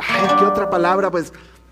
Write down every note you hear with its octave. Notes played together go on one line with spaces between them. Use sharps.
A#3
G3
F#3
G3
D4